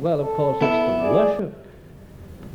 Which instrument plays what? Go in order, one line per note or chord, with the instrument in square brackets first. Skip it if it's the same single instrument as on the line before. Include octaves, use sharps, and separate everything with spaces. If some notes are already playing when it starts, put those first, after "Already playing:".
[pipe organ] A4
[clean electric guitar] B3 E4
[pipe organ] G#4 D5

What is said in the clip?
Well, of course, it's the worship.